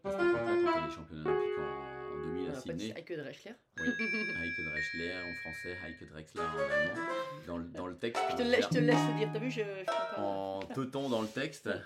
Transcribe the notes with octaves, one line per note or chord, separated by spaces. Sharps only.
G3
F4
A#2
F4
E4
F#4 G#4
G#6
D7
A#6
G#4
C#5
D5
E4
C5
A#3 G4 A4 E5 F#5
D#3 E3 D4
D#4 F#4 G#4
A#4 D#5 E5 E6 G6